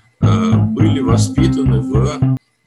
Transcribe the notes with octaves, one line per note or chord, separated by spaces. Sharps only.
A1 G#2 A3
A1 G#2
A1 G#2 C4
A1 G#2
C2 C3 C4
C2 C3
C2 C3
C3